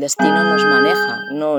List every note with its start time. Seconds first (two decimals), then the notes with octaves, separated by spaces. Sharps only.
0.19 G3 C4 G#4 G#5 G6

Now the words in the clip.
destino nos maneja, no,